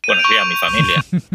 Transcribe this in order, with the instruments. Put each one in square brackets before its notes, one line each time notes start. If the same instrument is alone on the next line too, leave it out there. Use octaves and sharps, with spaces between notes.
[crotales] D#7
G6
F7
D7
C#6